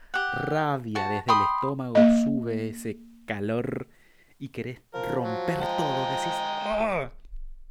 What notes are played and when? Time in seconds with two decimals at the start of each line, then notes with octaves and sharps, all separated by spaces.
0.14 G4 F#5
0.95 F#4 A5
1.28 G5 B5 C6 D#6
1.95 A#3 D#5
4.94 F3 A#4
5.24 F#3
5.61 G#3 G5 A#5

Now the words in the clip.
rabia desde el estómago sube ese calor y querés romper todo, decís, ¡Ah!